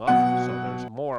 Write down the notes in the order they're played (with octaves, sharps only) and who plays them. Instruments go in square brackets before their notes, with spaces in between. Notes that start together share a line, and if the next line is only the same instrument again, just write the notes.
[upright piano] B2 F#3 F#5